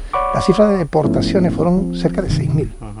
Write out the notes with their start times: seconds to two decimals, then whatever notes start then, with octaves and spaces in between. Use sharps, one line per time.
0.13 C#5 D5 F#5 B5 C#6 D6
1.04 G#2 F3 A3 B3 C#4 E4
1.77 F3 C4
2.28 G2 C3 D#3